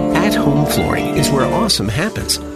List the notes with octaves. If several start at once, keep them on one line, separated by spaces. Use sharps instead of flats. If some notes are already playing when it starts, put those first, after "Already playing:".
Already playing: D3 F3 A3 D4
G3
A#3
D3
D3 F5
G3 E5
A#3 D#5
F3 D5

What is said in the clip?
At home flooring is where awesome happens.